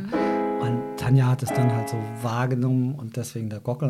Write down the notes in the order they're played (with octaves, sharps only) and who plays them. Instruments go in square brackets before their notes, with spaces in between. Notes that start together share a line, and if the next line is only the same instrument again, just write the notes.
[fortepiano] G#3 C4 E4 G#4 B4
C#3 E5 G5